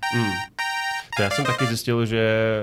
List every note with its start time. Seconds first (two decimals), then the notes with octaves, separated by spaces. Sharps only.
0.03 G5 A#5
0.59 G5 A#5
1.12 A#5
1.16 F5 G#5
1.31 D5 F5
1.45 C5 D#5
1.58 D5 F5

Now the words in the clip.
Mm. To já jsem taky zjistil, že